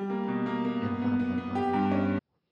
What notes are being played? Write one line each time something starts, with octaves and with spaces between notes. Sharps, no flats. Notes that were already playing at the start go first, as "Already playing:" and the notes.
Already playing: G3
A#3
B2
A#3
A#3
B3
B3
B3
B3
G4
G2
C#4